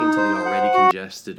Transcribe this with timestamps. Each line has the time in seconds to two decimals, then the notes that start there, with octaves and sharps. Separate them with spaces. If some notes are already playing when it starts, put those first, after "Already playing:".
Already playing: D#4
0.17 C5
0.46 F#5
0.74 F#4